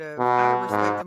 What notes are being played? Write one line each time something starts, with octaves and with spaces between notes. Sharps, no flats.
B2
G#2